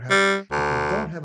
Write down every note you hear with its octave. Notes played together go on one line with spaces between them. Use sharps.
G3
D2